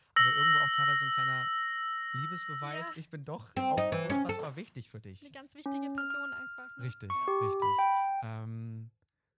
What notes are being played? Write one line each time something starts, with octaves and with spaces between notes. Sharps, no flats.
E6 A#6 F#7
C4
D#4
E3
C#4
A4
C#4
F6
F6
C#6
G4
B5
G5